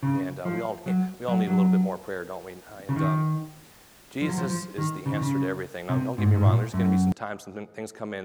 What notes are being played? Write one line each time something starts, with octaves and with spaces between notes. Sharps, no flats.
C#3
F3
F#3
F#3
F#3
C#3
D#3
F3
F#3
F3
F3
D#3
C#3
D#3
C#3
C3
G#2
G#2
A#2
F#2